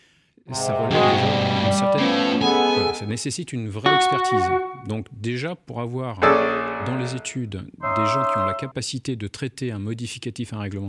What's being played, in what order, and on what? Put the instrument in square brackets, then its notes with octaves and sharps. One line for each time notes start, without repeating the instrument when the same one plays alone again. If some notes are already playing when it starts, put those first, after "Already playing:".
[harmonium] G#2 [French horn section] C3
[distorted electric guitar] G2 B2 [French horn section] G#3 F#4 [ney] G5
[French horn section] G3
[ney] D5
[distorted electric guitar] A2 [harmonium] F3 B3 [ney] C#4
[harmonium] G#3 A4 [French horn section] B3 [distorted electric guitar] G#5
[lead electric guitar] F#4
[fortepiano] A#1 C#4 G#4 A4 D5 E6
[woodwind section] C#4 D#4 E5 C6